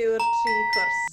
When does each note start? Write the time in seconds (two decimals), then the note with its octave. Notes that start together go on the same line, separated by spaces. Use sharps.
0.20 A#5
0.47 B6
0.73 B6